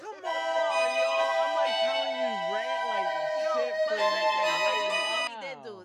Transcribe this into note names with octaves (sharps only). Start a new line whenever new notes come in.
E5 G5 B5
B5 D#6
G5 B5
F#5 A5
G5 B5
D#5
A5 C6
B5 D#6
E5 B5 D#6